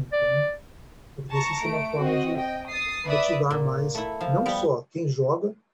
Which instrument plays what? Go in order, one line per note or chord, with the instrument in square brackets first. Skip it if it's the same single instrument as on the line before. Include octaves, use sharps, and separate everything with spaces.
[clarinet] D5
[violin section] A5 A#5 C#6
A3 D7
C4 F#4 D#5
D#5 G5
D#6 A6 C7
B4 D5 E5 D#6
[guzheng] A#2
A3 E4
F3
G3 B3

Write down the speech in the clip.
Então, poderia ser uma forma de motivar mais, não só quem joga,